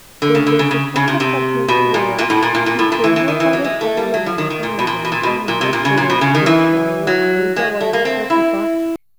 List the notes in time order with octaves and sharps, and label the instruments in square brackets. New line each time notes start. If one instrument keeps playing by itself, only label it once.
[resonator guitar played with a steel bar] D3
C#3
D3
C#3
C#3
C#3
C3
C3
B2
A#2
A#2
A2
A#2
A#2
A#2
A2
A#2
E3
E3
D#3
E3
F#3
G#3
A3
G3
F#3
F3
D#3
D#3
A#2
B2
A#2
B2
A#2
B2
A#2
C3
A#2
C#3
A#2
B2
C#3
D#3
E3
F#3
G#3
A3
A#3
C4
E4